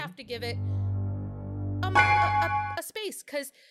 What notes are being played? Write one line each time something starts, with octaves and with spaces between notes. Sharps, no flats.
G1 G2
G#5 C#6 F#6 C7 D7